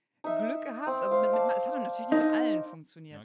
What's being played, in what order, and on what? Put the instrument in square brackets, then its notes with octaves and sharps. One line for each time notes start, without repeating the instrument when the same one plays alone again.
[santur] D#4 E5
C4
C5 F5
D5 F5 A5
[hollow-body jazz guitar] D#4 [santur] A#4